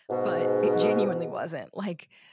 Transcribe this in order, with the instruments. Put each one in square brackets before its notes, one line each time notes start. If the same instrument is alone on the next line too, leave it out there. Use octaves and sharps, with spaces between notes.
[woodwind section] G#2 B2